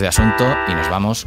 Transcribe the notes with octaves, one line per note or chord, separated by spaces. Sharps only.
E4 G4 B4 A5 A#5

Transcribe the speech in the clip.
de asunto y nos vamos